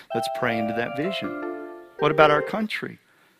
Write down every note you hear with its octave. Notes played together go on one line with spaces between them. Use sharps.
E5 G5
D5 F5
D5 F5
C5 E5
D4 F4
F4 A4
G4 A#4
G4 A#4
A4 C5